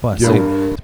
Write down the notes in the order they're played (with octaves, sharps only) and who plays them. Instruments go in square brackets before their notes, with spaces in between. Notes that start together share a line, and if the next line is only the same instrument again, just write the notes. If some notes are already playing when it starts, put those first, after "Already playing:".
[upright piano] G2 [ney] A#4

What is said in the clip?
pas assez. C'est